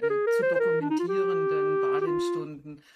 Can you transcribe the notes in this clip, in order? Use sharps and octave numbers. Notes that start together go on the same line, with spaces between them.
A#4
G#4
A#4
C5
C5
A#4
D4
D#4
F4
G4
G4
F4